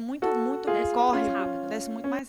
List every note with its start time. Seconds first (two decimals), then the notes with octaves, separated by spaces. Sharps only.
0.22 F#4 A4
0.67 F4 G#4
1.13 C#4 F4
2.04 C#4